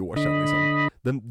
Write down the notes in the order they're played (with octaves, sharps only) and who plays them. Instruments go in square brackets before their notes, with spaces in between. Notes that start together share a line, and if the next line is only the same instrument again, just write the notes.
[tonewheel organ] D3 D#5 B5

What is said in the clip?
år sedan liksom Den,